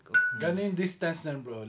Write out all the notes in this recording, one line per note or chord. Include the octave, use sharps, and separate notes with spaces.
F#6